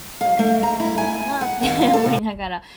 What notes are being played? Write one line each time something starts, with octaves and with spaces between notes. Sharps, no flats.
F5
A3
A#5
E4
G#5
F#5
D#2
F4
A4
C3